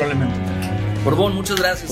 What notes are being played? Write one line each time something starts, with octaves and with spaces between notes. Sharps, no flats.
F#2
G#2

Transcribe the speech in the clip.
probablemente. Borbón, muchas gracias.